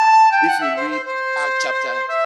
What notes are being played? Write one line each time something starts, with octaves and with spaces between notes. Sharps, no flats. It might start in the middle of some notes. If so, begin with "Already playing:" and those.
Already playing: A5
G5
F#5
E5
C5
C5
C5
E5